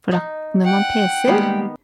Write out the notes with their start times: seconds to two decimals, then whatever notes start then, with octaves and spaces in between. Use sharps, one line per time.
0.12 D#4
0.65 F#5 G5
1.28 D#3 G3 G#3 A#3 B3 D#5